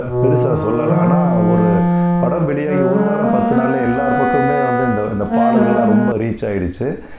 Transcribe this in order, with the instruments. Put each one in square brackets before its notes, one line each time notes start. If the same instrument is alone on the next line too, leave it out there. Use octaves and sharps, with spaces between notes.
[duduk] B2
D#3
F3
F#3
G#3
A#3
B3
A#3
G#3
A#3
G#3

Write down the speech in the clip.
பெருசாக சொல்லலை. ஆனால் ஒரு படம் வெளியாகி ஒரு வாரம் பத்து நாளில் எல்லார் பக்கமே வந்து இந்த இந்த பாடல்கள்லாம் ரொம்ப ரீச் ஆகிடுச்சு